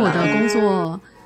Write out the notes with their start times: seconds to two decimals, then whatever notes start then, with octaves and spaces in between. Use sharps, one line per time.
0.05 A#3
0.13 C3
0.20 G#3